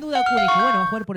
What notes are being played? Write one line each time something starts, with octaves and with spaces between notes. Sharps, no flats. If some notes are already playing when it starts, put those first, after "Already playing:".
F#5
F6
F5
C#6
G6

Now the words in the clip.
duda Acuña. Y dije, bueno, va a jugar por